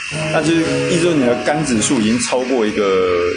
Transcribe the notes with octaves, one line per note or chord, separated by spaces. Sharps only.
D#2 D#3 G#3 D#4 E4 G#4
G#4
F#4 A#4
G#4 B4
C#2 C#3 G#3 G#4 B4
G#4
F#4 A#4
A#2 G#3 D#4 F#4
C#3 G#3 C#4